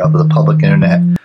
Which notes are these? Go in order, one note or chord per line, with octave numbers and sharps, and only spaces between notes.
D#3
F3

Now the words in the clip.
of the public internet,